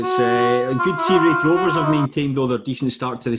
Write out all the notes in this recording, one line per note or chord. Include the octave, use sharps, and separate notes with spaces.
F#4
F4
E4
F#4
F4
F#4
F4
E4
D#4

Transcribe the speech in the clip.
It's uh, good to see Raith Rovers have maintained though their decent start to the